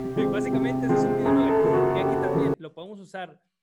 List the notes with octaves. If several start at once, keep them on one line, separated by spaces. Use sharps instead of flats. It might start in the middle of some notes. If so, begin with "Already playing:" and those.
Already playing: C3 G4
F3 G#3 C4
C3
F3 G#3 C4
F#2 G#4
A4
C#3 F3 A#3
F#4
F#2 G4
C#5
C#3 F3 A#3